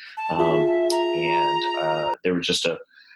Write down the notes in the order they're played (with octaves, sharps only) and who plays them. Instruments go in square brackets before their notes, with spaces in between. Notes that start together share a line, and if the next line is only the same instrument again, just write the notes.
[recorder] A5
[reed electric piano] F4 G#4 [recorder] E5
[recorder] A#5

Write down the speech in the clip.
Um, and they were just a